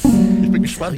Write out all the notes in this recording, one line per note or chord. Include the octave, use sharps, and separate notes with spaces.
F#3 G3 A#3 C#4